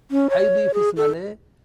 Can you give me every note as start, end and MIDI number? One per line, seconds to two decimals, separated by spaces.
0.11 0.28 61
0.30 0.71 73
0.74 0.90 68
0.97 1.08 69